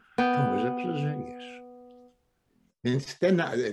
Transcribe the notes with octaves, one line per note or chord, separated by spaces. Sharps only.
B3 G5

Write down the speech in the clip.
to może przeżyjesz. Więc te,